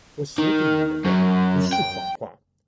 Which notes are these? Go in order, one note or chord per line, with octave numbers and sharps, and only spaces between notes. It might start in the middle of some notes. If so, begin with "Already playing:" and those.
D#3
F#2
G5